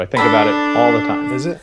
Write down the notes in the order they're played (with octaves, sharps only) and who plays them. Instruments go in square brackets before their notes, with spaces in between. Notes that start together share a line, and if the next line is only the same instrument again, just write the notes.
[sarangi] D4 [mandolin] A4 B5